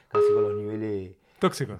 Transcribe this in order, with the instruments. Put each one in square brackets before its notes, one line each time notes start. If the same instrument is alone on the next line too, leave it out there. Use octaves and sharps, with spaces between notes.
[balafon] G#4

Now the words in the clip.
casi con los niveles Tóxicos.